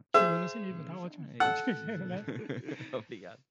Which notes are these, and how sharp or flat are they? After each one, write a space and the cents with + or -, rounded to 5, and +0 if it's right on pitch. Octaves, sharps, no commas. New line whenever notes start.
G#4 +0 C5 -20 E5 +30
A4 -15 F#5 +0